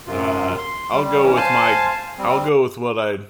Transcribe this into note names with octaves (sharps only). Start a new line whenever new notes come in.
F#2 C3 F4
C6
G3
E3 C#4
C5 F5 G#5 A5
G3 C4